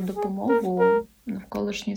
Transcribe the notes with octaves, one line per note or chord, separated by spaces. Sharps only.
G#4
A#4
A#4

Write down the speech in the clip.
допомогу навколишній